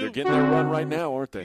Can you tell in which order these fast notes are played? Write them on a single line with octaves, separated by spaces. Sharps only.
F#4 D3 C4